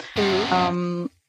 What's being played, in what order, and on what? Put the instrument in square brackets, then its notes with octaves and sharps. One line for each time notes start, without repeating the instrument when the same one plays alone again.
[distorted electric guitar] F#2 C3